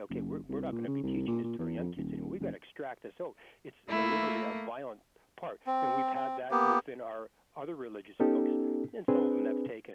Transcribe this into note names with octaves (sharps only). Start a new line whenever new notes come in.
F#1
C2
A#2
C#3
C2
A#2
A#2
E2
F2
D#1
F#1
A3 A#3 E4
C4
C4
A#3 B3 G4
B3 C#4 D#4 G4 A4
C4 D4 G#4 B4